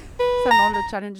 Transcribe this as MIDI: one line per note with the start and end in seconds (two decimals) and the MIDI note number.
0.20 0.48 71
0.51 0.68 82
0.74 0.88 82